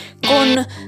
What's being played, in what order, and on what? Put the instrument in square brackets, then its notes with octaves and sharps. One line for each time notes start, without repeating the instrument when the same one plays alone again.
[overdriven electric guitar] A3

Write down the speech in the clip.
con